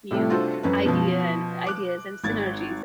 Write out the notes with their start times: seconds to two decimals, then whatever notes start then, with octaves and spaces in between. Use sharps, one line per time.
0.11 A2 C3 G3 A3
0.30 D4 F4 F#4 A4 C5
0.63 F#2 C#4 B4
0.86 B2 F3
1.66 D6 F#6
2.24 G#1 G#6 A6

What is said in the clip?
new idea and ideas and synergies